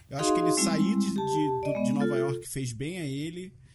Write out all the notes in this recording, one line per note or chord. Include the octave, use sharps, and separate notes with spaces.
D#4 F#4 G#4 D#5 F5 C6
G3 G#3 C4 E4
G4 A5
D5 D#5
G#3 B3
F4 A4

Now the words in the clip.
Eu acho que ele sair de, de, de Nova York fez bem a ele.